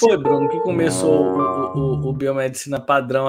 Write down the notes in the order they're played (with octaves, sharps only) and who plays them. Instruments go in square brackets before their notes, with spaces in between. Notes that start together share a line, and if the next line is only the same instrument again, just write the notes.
[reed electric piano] A4 A#4 A5
[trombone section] F#2 [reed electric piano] B2
[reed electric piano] C6 D6
D2 D3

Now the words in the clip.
foi, Bruno, que começou o, o, o, biomedicina padrão?